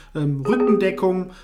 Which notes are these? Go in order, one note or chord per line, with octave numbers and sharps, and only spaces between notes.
G#4
B3
G#4
G4